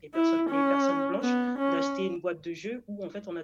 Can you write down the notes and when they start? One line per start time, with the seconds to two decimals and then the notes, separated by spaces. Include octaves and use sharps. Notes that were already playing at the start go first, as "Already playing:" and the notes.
0.14 E4
0.50 C#4
1.22 B3
1.59 C#4